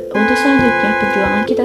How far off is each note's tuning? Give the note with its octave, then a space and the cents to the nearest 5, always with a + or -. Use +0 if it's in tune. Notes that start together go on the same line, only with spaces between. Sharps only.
B4 +0 G#5 -15 C6 +5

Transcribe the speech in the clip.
untuk selanjutnya perjuangan kita